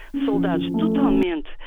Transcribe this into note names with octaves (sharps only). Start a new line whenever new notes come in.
C#4
F3
F3
A3
C#4